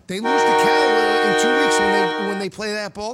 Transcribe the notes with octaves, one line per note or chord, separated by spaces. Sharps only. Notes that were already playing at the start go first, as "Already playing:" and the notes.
D#4 F#4 A#4 G5